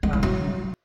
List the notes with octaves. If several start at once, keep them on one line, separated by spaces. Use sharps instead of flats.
G#3
E3
F#3